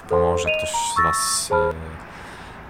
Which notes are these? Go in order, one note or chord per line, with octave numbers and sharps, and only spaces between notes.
A4 C5 F#5 C6
D#5 D#7 F7
A#5
C#6 E6 A6 A#6
G#4 C5 A5 B5 F6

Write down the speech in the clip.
pomoże, ktoś z Was y, mm,